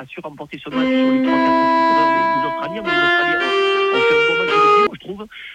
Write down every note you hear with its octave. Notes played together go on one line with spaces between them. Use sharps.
C4
E4
F4
G4
A#4
G#4